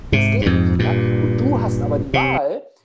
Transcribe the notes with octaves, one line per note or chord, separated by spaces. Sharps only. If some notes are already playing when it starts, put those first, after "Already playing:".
G#2 C3
G2
F2 G#2
G2 A#2
C3